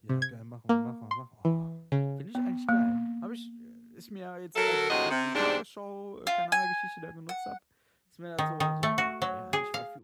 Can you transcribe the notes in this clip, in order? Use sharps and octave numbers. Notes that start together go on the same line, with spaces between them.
C3
G#6
A#3
C6
E3
C#3
B3
A#3
F#3 A4 A#4
D2 A2 C3 G#3 F#4 D#5
C3
E2 G#2 C3 G3 D4
F4
G#5
F#5
D#3
D#3
A3
F#4
F#3
G#4
F5